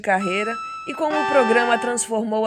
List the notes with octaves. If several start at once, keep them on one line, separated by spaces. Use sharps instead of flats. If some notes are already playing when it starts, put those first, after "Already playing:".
E6
G4 A5